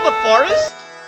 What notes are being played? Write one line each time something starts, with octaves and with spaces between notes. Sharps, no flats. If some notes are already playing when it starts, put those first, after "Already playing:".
Already playing: A4
D#5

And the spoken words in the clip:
the forest.